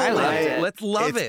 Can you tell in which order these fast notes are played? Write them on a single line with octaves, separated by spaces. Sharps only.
A4 D#4 D5 E5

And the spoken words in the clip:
I loved it. it. Let's love it's it.